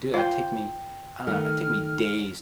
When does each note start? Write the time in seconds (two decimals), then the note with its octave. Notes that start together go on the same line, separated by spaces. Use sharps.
0.14 F4 C5 F5 G5 C6
1.27 D#3 A3 F6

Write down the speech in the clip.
do that. It'd take me. I don't know. It took me days